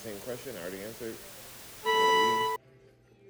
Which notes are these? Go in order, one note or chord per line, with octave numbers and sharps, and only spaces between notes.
A4 B5